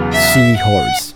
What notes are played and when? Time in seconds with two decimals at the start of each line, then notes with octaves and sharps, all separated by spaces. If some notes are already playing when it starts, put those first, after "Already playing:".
Already playing: E1 E2 C#3 F#3 B3
0.12 E5
0.57 F#5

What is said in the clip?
Seahorse.